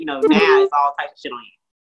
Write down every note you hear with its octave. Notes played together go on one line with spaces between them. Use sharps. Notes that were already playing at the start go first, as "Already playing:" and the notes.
A4
D#4
G#3
G#4
G4